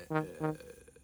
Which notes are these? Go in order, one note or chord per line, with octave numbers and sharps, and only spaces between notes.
D#3
D#3